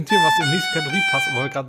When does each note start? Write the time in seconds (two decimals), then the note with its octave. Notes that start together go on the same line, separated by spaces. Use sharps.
0.10 A5
0.43 F#5
0.92 G5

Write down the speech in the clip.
ein Thema, was in die nächste Kategorie passt, aber weil gerade